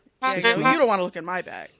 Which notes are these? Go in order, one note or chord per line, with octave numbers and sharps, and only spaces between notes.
C4
A#3
C4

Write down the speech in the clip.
Yeah, She's you, know, smart. you don't want to look in my bag.